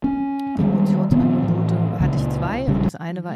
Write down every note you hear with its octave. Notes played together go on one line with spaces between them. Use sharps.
C#4
D#3 G3 G#3
A#2 D#3 B3 C4
A2 E3 F3
C#2 A#2 C#3
A#1 C#3 G3